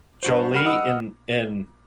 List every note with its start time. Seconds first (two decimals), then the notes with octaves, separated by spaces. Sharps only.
0.23 G2 F#4 C5
0.53 G3 A#4 F#5 B5 F6
0.65 D#5 F#5 D#6 E6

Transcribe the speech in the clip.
Jolie and and